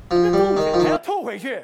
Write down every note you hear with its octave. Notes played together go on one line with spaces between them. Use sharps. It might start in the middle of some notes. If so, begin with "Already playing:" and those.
F3
G3
D#3
F3
D#3